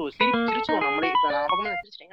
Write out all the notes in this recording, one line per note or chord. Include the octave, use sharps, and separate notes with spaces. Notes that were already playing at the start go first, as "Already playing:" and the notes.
B4
A#3
A4
D#4
G#4
F#4
B5
D5
C#6
F5